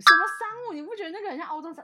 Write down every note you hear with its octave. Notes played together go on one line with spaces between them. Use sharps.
D6 E6 G6 G#6